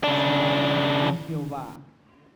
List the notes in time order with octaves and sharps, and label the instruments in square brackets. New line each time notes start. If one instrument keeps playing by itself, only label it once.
[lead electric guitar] C#3 D4